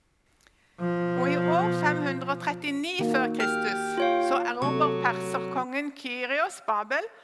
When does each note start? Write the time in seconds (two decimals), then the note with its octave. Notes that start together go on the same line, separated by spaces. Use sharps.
0.80 B2 F3
2.99 D#3 A#3 F#4
3.40 G4 F6
3.98 F4 C#5 F5
4.62 C3 F#3 A3 C#6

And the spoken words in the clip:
Og I år 539 før Kristus så erobrer perserkongen Kyrios Babel,